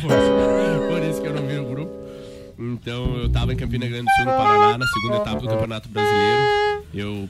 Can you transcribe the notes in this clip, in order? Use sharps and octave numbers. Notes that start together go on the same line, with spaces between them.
G#3 C#4 G4 B4 D#5
C#3
B1
A1
A#2
G5
C4
G#4
F6
C#6
G#3
D2
A2
G#4